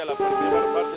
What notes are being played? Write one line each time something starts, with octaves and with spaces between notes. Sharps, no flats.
G#4
G4
G#4
D4
A4